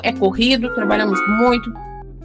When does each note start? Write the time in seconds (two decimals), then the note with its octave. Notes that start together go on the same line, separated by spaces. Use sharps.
0.05 C4
0.64 A4 B4 F6
0.79 C4 D#4 F4 F#4 A4
1.11 C#6 D#6 F6 F#6 C#7
1.75 G#5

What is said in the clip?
é corrido, trabalhamos muito,